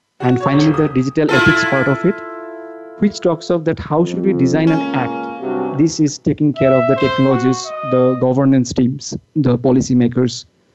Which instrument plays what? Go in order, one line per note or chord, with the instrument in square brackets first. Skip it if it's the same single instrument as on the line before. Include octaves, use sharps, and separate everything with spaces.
[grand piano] F#4
C#5
D#1
D#6
[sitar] E4 F4 A4
[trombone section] F2
[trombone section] C#2 A#3 [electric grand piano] C#4
[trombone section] G2 C3 F#3
[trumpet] E5
C5
F#4
D#5